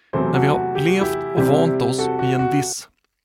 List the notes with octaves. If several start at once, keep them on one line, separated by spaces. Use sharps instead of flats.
E2 C3 F#3 A3 C4 A4 C5
F#4 A4
F#4
G4
F#4
E4 G4
C3 G3 C4 E4 G4
F#4 A4
F#4
F#4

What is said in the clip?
När vi har levt och vant oss vid en viss